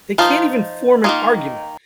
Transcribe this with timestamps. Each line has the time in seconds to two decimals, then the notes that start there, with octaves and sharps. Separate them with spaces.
0.18 F3 D#4 F4
1.04 D#3 A#3 D#4 F4